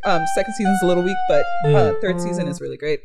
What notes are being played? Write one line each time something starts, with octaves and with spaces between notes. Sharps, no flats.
G5
F#5
F5
A4
F3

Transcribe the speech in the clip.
Um, second season's a little weak, but uh, Mm. third season is really great.